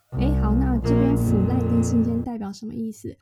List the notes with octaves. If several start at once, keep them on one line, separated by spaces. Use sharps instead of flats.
C2
A#1 A#3
F2 A#2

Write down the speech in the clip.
哎，好，那这边腐烂跟新鲜代表什么意思？